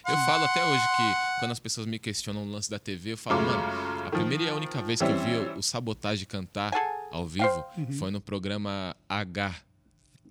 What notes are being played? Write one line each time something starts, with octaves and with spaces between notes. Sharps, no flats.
F#5 C6
F#2 C#3 G#3 A3 F4 D6
D#3 F3
E3 G3 C4 C#4
G#4 A4 F#5 G#5
C5 F5 G5